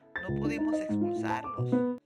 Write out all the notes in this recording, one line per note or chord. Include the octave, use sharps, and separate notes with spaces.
A6
C#2
D4
D#4
D#5
G#2
F4
A2
A5
D6
B2
B3